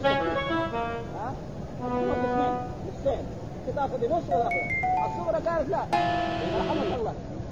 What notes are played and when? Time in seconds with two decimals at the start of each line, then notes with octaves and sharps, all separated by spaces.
0.04 C#4
0.19 E3
0.35 C#5
0.49 E4
0.71 A#3
1.80 B3
4.31 F5
4.51 C#7
4.70 C7
4.83 F#5
4.97 A5
5.93 G2 F#3 E4 F4 G#5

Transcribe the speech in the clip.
السكين. ها اقسمها قسمين نصين تاخذ بنص والاخر الصغرى قالت لا. رحمك الله.